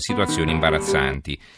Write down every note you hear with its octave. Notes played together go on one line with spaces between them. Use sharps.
B3
D#3
D#2
G3
G3